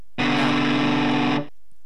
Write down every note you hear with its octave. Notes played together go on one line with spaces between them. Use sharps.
B2 D3